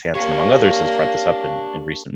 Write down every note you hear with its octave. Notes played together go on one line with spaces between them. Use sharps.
A#3 D4 G4 C#5 F5